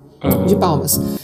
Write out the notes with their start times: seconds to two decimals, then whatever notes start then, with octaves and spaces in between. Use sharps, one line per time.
0.25 F#2 D3 G3 A#3 C#4 B4 C#5
0.91 F3 G#3 C#4